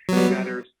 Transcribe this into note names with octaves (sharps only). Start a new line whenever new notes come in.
F#3 G3 B3